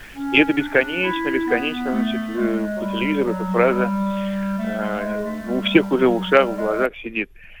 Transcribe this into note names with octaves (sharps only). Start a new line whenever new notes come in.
C#4
D4
E4
B3
A3
G#3
F#3
G3
F#3
G3
A3
G#3
G#3
A3
G3
F#3
G3
G#3
G#3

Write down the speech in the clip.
И это бесконечно, бесконечно, значит, э, по телевизору эта фраза э, у всех уже в ушах, в глазах сидит.